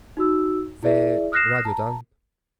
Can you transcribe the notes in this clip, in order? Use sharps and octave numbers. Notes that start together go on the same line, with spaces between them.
D#4 F#4 E6
E4 G#4 D5 E5
D#6 F6 F#6 A#6 C7 E7
A5 A#5